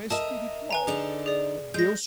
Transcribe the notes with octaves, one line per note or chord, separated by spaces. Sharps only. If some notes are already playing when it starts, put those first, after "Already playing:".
A#4 D#5 E5 A5 E7
B4 G#5 A#5
D3 D4 D#4 G#4 F7
G#4 D5
G#3 G6 A#6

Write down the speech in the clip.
espiritual. É Deus